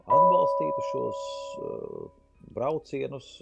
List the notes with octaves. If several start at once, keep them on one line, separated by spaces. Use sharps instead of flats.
C#5 D#5 B5